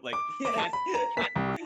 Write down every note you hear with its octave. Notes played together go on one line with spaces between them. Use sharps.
D6
D6
A5
B5
A#5
B6
C2